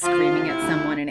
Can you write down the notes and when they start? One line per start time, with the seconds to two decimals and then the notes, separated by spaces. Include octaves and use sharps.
0.03 D2 F3 F4
0.33 C3
0.47 E4
0.60 D2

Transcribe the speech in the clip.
screaming at someone and